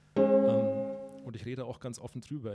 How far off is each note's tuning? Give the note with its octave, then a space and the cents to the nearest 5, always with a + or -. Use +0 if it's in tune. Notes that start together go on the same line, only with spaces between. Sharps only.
G#3 +0 C#4 -45 C5 +25